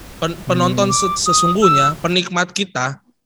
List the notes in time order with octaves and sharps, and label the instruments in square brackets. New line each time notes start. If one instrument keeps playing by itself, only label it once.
[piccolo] D6
D#6
E6